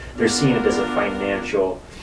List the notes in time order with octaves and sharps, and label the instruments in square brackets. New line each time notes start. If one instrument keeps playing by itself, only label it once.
[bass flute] B3 [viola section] D4 F4 A#4